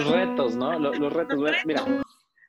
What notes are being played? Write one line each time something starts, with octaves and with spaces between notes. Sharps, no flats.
B3
C#4
C#4